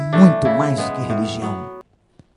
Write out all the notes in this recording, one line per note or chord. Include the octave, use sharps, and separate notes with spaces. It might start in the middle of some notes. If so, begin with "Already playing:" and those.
Already playing: E4
E3 A3 D4
C#3 E4
G#3 B3
A2
F#3 B3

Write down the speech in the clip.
muito mais do que religião.